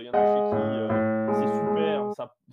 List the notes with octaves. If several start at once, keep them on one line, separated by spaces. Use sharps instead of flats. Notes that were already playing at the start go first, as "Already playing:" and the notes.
G#3 D#5 F#5
A2
A2
G#3
G#3